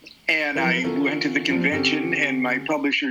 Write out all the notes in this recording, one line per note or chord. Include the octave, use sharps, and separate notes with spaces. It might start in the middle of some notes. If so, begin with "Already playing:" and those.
F3 F#3 E4 A#4 B4
D3 E3 C#4 F4 A4 A#4
F3 A#3 C4 D4 F4 G4
D3 C4 C#4 G4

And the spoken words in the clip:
And I went to the convention, and my publisher,